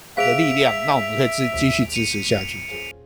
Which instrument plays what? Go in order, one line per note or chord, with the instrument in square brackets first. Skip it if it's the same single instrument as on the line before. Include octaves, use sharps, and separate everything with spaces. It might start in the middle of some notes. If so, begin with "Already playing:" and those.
[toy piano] G#4 C5 F5 [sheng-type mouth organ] E5 [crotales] B6 D7 F7
[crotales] C#7 D#7 F7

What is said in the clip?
的力量，那我们可以继继续支持下去这样。